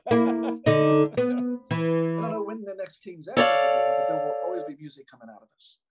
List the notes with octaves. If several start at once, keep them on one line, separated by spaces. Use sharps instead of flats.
A#3 E4
D3 D#4
B3
E3
A4 C#5 D5 F5